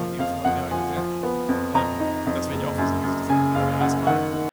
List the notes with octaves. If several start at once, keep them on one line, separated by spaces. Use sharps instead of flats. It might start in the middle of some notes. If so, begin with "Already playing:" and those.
Already playing: F#1 F3 A#3 F5
F2 F5
F2 F#5
F3 G#5
F3
B3
F2
F2 A#5
D#4
F2
F#1
F#2
F#2
C#3 G#5
F#1 F5
F#2 F#5
D#3 F#5
D#3